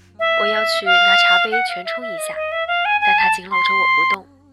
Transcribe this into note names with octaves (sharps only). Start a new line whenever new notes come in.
E5
F5
F#5
F5
E5
E5
D#5
D#5
E5
F5
G#5
G#5
A5
C6